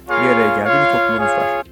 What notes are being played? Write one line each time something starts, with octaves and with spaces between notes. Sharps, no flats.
A#3 F4 G#4 C#5 F5
F4 C#5 F5
F4 G#4 C#5 F5